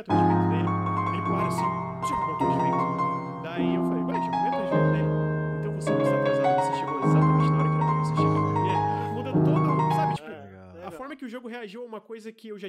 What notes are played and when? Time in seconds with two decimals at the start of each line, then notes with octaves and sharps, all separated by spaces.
0.10 G#2 F3 C4 F4 G#5
0.30 A#5
0.67 C#6
0.86 C#6
0.97 C6
1.06 C#6
1.25 C2 C3 F3 C#6
1.39 C6
1.44 C#6
1.58 A#5
1.63 C6
2.03 C6
2.13 A#5
2.21 C6
2.40 C#2 C3 F3 C4 F4 A#5
2.59 A#5
2.73 C#6
2.79 C6
2.98 C6
3.56 C2 C3 F3
4.14 A#5
4.33 G#5
4.52 C#5
4.71 D#2 D#3 G#3 D#4 C5
5.87 C#3 G#3 D#4 C#5
6.00 C#5
6.06 C5
6.26 C#5
6.44 F#5
6.58 A#5
6.73 A#5
6.87 C#6
7.02 D#2 D#3 G#3 C4 C#6
7.21 C6
7.40 C#6
7.59 C#6
7.81 A#5
7.88 C6
8.17 G#2 D#3 G#3 C#4 C#6
8.36 C6
8.56 A#5
8.69 A#5
8.74 G#5
9.33 C2 C3 D#3 F#3
9.56 C#6
9.68 C6
9.79 A#5
9.90 G#5